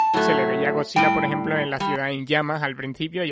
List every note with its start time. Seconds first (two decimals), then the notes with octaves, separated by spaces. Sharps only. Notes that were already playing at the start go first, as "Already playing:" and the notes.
Already playing: A5
0.13 A2 F#3 A3
0.96 A2 G3 G5
1.80 G3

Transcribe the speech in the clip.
se le veía a Godzilla, por ejemplo, en la ciudad en llamas al principio y